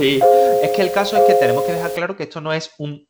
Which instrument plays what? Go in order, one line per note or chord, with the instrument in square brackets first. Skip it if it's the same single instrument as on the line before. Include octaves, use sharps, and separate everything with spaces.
[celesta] G#4 C5 F5
G#4 C5 F5